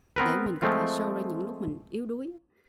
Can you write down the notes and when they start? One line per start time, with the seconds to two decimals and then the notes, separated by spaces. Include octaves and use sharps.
0.16 B3 C4 A#4 B4
0.62 F3 G#3 A3 C4 F4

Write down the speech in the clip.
để mình có thể show ra những lúc mình yếu đuối